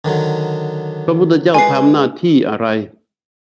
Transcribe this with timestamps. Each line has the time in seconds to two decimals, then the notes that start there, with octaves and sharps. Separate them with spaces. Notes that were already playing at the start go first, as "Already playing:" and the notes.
0.05 D3 D#3 F#3
1.54 G#3 B4 G#5 C7